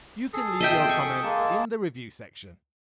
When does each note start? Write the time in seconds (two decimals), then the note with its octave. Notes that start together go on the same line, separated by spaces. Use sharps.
0.33 G#4 A4
0.60 D#5 E5 G5
0.89 C#6
1.23 G#3 A#3 A5